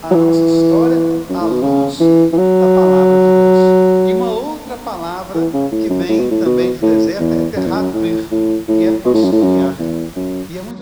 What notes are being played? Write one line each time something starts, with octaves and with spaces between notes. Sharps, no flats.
F#3
E3
F#2
A2
B2
C#3
E3
E3
F#3
E3
C#3
A2
F#2
A2
B2
A2
B2
A2
E2
F#2
E2
F#2
A2
A2
A2
B2
A2
F#2
A2
F#2
E2
F#2